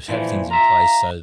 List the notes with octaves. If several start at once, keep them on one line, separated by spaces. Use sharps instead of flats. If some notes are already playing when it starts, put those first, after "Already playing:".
A#2 E3 F3
F4 E5 A#5